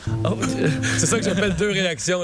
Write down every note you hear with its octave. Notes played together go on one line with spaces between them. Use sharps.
A2
C4
A2
G3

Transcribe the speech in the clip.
Oh, C'est ça que j'appelle deux réactions.